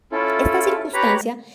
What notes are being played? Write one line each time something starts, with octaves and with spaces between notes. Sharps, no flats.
C#4 E4 F4 A4
G4 B4 C#5 A#5 B5